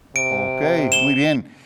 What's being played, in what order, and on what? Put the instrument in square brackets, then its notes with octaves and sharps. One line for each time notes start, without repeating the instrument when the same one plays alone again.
[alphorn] C3 [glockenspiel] D7
[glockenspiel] E7 G7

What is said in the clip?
Ok, muy bien.